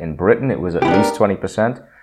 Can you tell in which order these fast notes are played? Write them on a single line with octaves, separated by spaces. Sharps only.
G4 E4 B3 D4 A#4